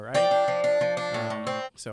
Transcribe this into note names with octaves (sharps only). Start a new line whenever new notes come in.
F3 D5 G5
D4
F3
D4
F3
D4
A2
A2
C4